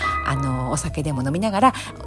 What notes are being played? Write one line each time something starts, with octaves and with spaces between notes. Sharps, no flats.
D#6 B6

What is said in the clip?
あのお酒でも飲みながら